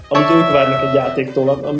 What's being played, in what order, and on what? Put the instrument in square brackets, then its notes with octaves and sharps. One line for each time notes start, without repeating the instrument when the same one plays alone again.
[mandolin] C#5 D5 A5 [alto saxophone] E5